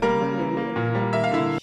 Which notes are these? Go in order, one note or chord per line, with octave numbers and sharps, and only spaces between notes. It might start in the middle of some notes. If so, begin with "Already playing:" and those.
G3 A#3 A#4
C#3
E3
A#3
A#2
G3
A#3 E5
F5
D3 E4 E5